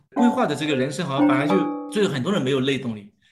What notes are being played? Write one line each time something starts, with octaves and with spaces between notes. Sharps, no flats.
C#4 F#4 C#5 F5 F#5 A5
C5
D4 E4 C5 C#5 G5 A#5
B4 D5 G#5 C#6 D#6 E6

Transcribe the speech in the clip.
规划的这个人生好像反而就就是很多人没有内动力，